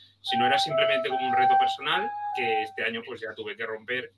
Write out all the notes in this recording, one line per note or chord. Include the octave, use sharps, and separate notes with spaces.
G5
E5
G5
G#5
G5